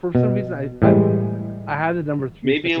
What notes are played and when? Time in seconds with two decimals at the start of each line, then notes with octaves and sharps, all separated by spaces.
0.15 B2
0.82 A2 E3 G3 G#3